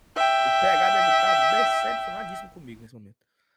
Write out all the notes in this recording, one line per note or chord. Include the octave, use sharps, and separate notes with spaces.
E5 G5